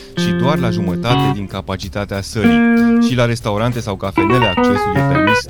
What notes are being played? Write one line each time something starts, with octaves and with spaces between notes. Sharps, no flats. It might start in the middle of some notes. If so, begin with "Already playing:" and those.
F3
C#3 F#4
A#3
E4
F#4
A#5
B3
G#4
C#3
D#4
B4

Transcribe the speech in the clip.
și doar la jumătate din capacitatea sălii. Și la restaurante sau cafenele accesul e permis